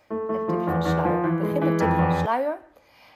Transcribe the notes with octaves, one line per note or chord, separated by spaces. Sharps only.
A3
A3
F3
E2
E2
F3
E3
G#3
E3
F2
E2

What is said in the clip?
met een tipje van de sluier? Maar ik begin met het tipje van de sluier.